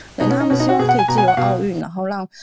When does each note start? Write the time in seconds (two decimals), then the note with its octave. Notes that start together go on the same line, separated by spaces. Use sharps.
0.20 B2 D#4
0.30 C#4
0.40 D#4
0.50 B2 C#4
0.60 D#4
0.69 F#4
0.79 B2 G#4
0.89 F#5
0.99 G#5
1.08 B2 A#5
1.18 G#5
1.28 F#5
1.37 B2 F5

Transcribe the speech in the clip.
对，那他们希望可以借由奥运，然后让